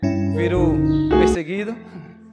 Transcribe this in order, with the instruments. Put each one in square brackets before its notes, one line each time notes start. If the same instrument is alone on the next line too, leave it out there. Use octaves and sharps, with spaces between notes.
[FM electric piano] G2 C#4 E4
[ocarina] A#4
[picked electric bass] A#1 D3 [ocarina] D#4
[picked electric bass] C2 A3 [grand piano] F#4 G#4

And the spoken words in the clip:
virou perseguido